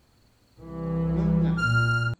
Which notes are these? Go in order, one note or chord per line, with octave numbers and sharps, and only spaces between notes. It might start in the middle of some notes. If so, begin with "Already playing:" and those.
C2 E3
A#2 F6